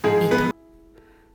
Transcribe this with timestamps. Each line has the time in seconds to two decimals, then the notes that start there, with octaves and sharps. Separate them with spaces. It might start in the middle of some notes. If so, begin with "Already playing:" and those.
0.04 G#2 F3 G#3 G#4
0.31 B3 B4